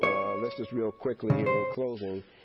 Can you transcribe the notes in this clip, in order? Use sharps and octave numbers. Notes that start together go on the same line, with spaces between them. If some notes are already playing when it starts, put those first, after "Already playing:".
C#5
C#3
C5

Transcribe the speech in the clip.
Uh, let's just real quickly here in closing